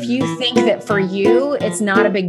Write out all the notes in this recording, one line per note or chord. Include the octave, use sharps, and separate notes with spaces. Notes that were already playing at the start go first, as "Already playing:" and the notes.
E3
B3 F4 B4
E3
B3 F4 B4
F3
B3 F4 A4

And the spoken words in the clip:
mm-hmm. you think that for you, it's not a big